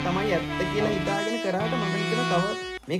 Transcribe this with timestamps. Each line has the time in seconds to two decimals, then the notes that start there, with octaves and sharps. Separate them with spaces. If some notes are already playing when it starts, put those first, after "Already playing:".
Already playing: D3 C4
0.48 E4
1.04 E4
1.60 E3 F#4